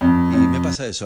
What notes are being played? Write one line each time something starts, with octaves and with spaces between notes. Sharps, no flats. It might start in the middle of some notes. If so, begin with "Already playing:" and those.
F2
F2